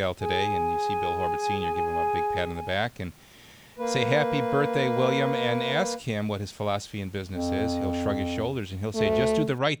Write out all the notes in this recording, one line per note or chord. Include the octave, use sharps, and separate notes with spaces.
G#4 G#5
A#3 B4
F2
D2 A3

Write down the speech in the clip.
L today, and you see Bill Horbert Sr., give him a big pat on the back and say happy birthday, William, and ask him what his philosophy in business is. He'll shrug his shoulders and he'll say, just do the right